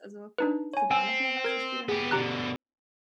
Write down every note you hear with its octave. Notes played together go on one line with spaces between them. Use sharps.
D4 D#4 B4
C#5 G#5
C4 G5 G#5 E6
A#4 G#6
B3 G4 G#4
B2 D3 G4 A#5 F#6